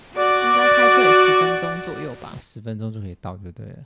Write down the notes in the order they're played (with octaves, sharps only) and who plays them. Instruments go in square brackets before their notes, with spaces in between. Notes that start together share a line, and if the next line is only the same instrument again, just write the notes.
[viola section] F#4 D5